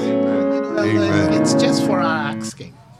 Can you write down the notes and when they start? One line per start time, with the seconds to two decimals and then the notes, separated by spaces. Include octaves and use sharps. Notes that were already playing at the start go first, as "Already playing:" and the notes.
Already playing: F#3 A3 B3 C#4
0.32 G#3
0.51 G#3
0.70 F#3 E4
1.09 D#3 D#4
1.19 C#3
1.28 A2
1.38 B2
1.47 A2 C#4
1.67 A2
1.86 A2